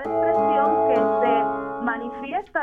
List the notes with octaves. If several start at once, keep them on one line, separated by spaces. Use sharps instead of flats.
A2 G#4
G#3 C#4 G#4
A2
G#3 C#4
C#3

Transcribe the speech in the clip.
de expresión que se manifiesta